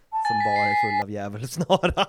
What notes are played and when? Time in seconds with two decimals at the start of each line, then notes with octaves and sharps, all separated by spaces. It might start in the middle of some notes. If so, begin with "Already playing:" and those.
0.13 A5
0.25 G#5 A6
0.40 B6
0.56 C7
0.71 B6